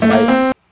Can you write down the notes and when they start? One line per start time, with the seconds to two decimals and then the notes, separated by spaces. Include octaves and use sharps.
0.02 A3
0.10 A#3
0.28 C4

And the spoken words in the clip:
3